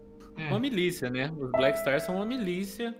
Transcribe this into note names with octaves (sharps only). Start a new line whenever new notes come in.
E5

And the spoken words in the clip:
É. Uma milícia, né? Os Black Stars são uma milícia